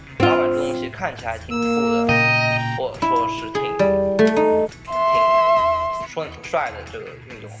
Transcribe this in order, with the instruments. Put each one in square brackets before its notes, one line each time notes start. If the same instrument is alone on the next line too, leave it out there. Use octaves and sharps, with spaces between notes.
[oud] C4 F4
[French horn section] A#3 [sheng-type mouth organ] E6
[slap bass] A#2 C#3 [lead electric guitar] D#5 [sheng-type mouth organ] G5 A#5
[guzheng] E4
G#4
G3
A3
D#4
[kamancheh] E5 C6